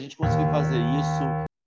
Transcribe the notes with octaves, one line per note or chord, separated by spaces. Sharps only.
D#2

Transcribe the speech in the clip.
gente conseguir fazer isso,